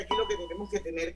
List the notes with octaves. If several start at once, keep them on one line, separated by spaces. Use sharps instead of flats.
B5